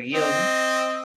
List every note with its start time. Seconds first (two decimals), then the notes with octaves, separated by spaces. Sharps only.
0.14 C4 D#5